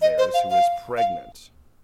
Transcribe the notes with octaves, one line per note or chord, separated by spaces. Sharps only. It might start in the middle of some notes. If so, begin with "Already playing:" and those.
D#5
C5
F5
F5
F5